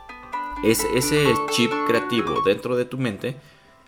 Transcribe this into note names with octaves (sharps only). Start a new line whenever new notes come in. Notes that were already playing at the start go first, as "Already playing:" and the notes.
Already playing: A5
B3
D4 B5
D4
A4 B5
D4
D6
A4 C#6
A4
D4 C#6
F#4
G#4 E6
D6
C#6